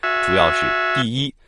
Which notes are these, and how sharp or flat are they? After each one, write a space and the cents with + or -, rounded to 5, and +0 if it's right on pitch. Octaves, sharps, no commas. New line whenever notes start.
F#4 -25 E5 +0 G#5 +15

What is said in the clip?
主要是第一，